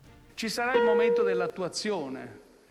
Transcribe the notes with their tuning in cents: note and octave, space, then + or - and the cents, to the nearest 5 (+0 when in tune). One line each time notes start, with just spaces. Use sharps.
A#4 +30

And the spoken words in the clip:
Ci sarà il momento dell'attuazione.